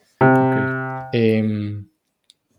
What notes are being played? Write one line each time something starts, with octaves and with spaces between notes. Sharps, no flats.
C3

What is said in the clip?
Ok. Em,